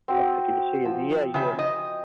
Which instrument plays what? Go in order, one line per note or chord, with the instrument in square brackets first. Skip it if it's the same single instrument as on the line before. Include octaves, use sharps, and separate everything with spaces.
[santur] C4 F#4 D#6
F3 E6
[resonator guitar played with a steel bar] C#3 E5 [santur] G5 G#5 C6
[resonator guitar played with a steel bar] D#5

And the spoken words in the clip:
hasta que le llegue el día y bueno,